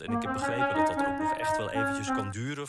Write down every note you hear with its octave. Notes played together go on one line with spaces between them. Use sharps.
A#3
C4
C#4
C#4
D#4
C#4
D#4
D#4
C#4
C4